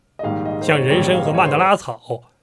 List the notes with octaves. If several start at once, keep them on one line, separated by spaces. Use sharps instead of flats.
D#5
A#1 G#2 D#3 G3 F5
D#5
C5
C#5
A#1 G#2 D#3 G3 C#5
F5
D#5
C#5
C5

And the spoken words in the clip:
像人参和曼德拉草，